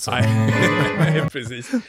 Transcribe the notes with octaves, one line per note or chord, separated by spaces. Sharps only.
A2 C3
D4 G#4 B4 C5 D5
D#3 F3 F#3 C#4